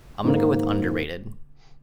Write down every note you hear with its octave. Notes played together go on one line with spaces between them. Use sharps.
G#2 D#3 A#3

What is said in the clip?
I'm going to go with underrated